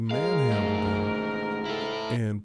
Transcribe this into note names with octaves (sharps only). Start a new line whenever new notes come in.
G#3 A#4 F5
C#2 G#2 A3
E4 A4